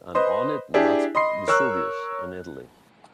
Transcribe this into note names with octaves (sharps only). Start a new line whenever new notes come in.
B4 C5 D#5 C6
D4 E4 G4 G#4
D#5 B5 C6 C7
A#4 C#5 C#6 E6 F#6